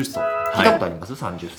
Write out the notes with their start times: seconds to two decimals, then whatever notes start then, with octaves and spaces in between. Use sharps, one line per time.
0.12 G#4 B4 E5
0.57 E4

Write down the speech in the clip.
30スト。聞いたことあります、サンジュスト。